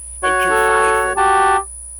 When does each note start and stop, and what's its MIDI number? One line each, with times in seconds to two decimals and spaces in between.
0.23 1.13 66
0.23 1.13 73
0.51 1.05 69
1.17 1.57 66
1.17 1.57 67
1.17 1.57 81